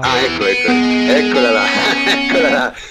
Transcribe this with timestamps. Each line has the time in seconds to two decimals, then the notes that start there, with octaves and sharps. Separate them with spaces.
0.05 E2 E3
0.41 B3
0.68 G#3 B3
1.35 C#4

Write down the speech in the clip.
Ah, ecco, ecco, ecco. Eccola là, eccola là,